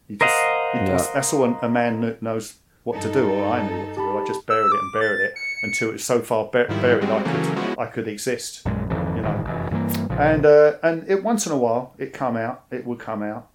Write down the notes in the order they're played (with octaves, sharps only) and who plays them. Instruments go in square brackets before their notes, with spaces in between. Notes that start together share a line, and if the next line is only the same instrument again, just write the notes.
[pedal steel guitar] A#4 C5 D#5 F5 F#5
[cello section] G2 D#4 A4
[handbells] G4 A5 B5
[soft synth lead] E6
D6
A6
C#7
[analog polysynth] G#2 D#3 F3 G3 E4
G3 G#3 C4 F#4
C#3 E3 F#3 A3 A#3 C#4
F3 G#3 B3 C#4 E4 F#4
[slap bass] A#1 F#2 G#3
G#1 F2 D3 E3
D1 G#2 D#3 E3
F1 F#2 E3
G2 E3 G#3 A#3
A#1 C#3 F3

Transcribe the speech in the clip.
You just you, Yeah. that's all a man knows what to do, or I knew what to do. I just buried it and buried it until it was so far bur- buried I could I could exist, you know and uh, and it once in a while it come out it would come out